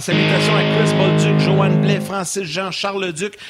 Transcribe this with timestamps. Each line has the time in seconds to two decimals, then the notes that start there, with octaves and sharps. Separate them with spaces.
0.12 D#3 G#3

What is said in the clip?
Salutations à Chris Bolduc, Joanne Blais, Francis Jean, Charles Duc,